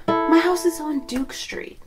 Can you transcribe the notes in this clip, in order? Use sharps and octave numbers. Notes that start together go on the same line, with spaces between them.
E4 A4